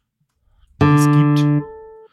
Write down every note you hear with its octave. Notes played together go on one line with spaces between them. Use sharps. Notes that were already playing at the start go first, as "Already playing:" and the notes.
D3